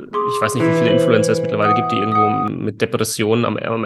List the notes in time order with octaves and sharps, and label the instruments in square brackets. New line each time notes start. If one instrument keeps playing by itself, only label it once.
[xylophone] G#4 C6 D6
[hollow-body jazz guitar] E3
[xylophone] C5 F#7
F#5 D#6
F#5 D#6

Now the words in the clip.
ich weiß nicht, wie viele Influencer es mittlerweile gibt, die irgendwo mit Depressionen am, am